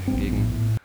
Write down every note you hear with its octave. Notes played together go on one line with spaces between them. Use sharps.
C4
A#1 B3
A2
A2